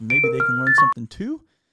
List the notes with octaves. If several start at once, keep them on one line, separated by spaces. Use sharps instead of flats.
D7
A#4
F6
A6
C#6